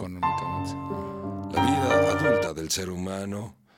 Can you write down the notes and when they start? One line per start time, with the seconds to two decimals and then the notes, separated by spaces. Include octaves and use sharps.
0.23 F#1 A5 C6
0.56 F#2
0.90 G3
1.23 G2
1.57 F#2 G5 A#5
1.90 D3 A#4 D5
2.24 A#4 D5